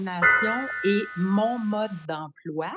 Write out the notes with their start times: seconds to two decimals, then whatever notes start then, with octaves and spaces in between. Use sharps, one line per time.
0.22 D#6 F6 F#6 A6 B6 C7